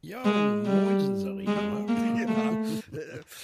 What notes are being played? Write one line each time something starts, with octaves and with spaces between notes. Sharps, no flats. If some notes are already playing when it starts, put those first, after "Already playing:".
G#3
G3
G#3
A#3
A3